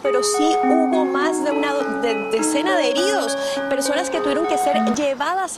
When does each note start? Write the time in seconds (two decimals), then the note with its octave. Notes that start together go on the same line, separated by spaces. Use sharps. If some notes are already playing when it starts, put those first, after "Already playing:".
0.05 G#4
0.34 F#5
0.63 C4
0.93 F#4
1.22 D#4
1.52 A4
1.80 C#4
2.10 A4
2.39 D#4
2.69 C#5
2.98 C#4
3.27 C#5
3.56 C#4
3.85 C5
4.15 G#4
4.44 F#5
4.74 A3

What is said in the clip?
pero sí hubo más de una decena de heridos, personas que tuvieron que ser llevadas